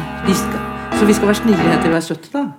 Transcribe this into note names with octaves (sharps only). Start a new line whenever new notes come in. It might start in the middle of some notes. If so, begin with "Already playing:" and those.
Already playing: C#2 B2
C#2 B2 A#3
C#2 B2 A#3 E4
E4
C#2 B2 F#3 A#3 F#4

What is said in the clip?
De skal, så vi skal være snille til vi er 70, da?